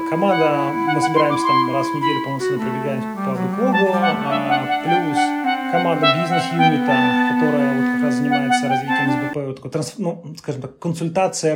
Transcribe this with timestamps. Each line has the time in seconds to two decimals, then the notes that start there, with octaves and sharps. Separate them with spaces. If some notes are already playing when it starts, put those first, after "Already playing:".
Already playing: E4
0.29 F#5
0.86 F#5
1.01 F#5
1.15 C6
1.30 D6
1.44 C6
2.01 E4 B5
2.39 F#4
2.58 A3
3.16 G3
3.34 F#3
3.53 G3
3.72 F#3 A5
3.85 F#3
3.92 G3
4.02 F#5
4.11 A3
4.30 D4 E5
4.49 F#5
4.68 F#5
4.87 G5
5.15 F#5
5.44 C4 F#5
5.73 F#5
6.02 E5
6.30 F#5
6.58 B3 G5
6.87 A5
8.30 F#5
8.49 F#5
8.69 G5
8.87 C4 A5
9.07 D4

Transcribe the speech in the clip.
Команда, мы собираемся там раз в неделю полноценно пробегаем по бэклогу, а, плюс команда бизнес-юнита, которая вот как раз занимается развитием СБП, вот такой, ну, скажем так, консультация